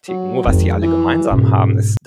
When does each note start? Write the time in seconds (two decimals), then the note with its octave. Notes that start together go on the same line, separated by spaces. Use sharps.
0.08 F#3
0.46 G#1 F2
0.82 E3
1.31 D#1 G#2 B2